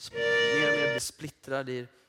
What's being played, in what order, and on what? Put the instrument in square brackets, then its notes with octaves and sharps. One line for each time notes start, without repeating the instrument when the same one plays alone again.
[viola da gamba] A#4 D5